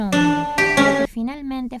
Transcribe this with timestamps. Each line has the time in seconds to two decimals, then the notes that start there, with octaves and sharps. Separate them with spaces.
0.12 D4
0.58 G4
0.77 C#4